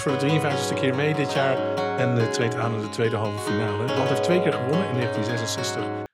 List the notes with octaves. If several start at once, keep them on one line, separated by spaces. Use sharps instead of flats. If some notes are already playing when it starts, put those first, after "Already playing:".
Already playing: C#5 F#5
G#2 B3
G#2 B3
F#3 C#4
G#2
F#3
G#2
D#4
F#3 C#4
G#2
F#3 F#4
F#3
G#3 G#4
G#2
G#3
G#3
G#3
G#3
F#4
G#2 D#4
G#3
G#2 C#4
B3
G#3 C#4
G#3
G#2
G#2 C#4
G#2
D#4
G#2
G#4
G#2
F#3 F#4
G#2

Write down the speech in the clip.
voor de 53ste keer mee dit jaar. En eh, treedt aan in de tweede halve finale. Het land heeft twee keer gewonnen. In 1966